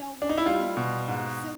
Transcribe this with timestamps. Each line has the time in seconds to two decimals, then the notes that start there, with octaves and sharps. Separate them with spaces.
0.22 D4
0.29 D#4
0.37 E4
0.46 G3 F4
0.77 B2
1.08 G#2